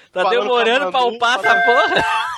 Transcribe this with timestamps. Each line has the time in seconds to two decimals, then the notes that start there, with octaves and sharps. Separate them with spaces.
1.43 A4 F5 G6 C7
1.98 A5